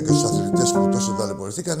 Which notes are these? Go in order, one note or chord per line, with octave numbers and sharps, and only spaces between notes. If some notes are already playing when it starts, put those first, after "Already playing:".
Already playing: D#3
D3 F4
D#3 G3
F3 F4
G3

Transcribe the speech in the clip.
και στους αθλητές που τόσο ταλαιπωρηθήκαν